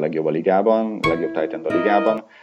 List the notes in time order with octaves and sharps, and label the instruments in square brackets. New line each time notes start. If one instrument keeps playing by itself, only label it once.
[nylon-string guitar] E4 [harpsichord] C#6
[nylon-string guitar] E4 [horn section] A#4 D#5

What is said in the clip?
legjobb a ligában, legjobb Titan a ligában,